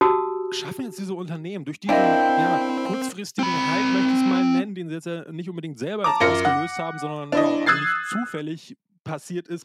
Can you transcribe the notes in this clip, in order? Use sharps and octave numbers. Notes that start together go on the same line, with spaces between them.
F#4 G4 A5 D#6 E6
C4 D4 E4 A#4 D#5 F5 G5
C4 B5
A5 A#5 D6
F#2 F4 A#4 A#6 C#7
F#5
D4 E4 D#5
D#6 E6 F#6 G#6 A6 C7